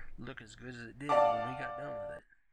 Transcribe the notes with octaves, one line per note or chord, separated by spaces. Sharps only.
D5 F5 F#5 A5 D6